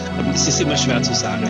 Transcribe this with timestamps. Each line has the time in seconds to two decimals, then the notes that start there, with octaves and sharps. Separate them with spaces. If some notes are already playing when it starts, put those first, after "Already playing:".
Already playing: E2 C#3 F#3 B3 E5 F#5
0.96 A2 F#3 A#3 E5 F#5